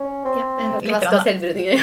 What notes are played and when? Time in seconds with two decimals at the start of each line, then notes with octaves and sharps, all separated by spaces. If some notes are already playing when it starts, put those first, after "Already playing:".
Already playing: C#4
0.25 C4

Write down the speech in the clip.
Ja, men jeg har ikke vaska selvbruninger.